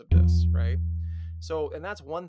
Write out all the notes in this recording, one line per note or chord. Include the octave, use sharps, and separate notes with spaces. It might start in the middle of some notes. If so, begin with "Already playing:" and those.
E2 F3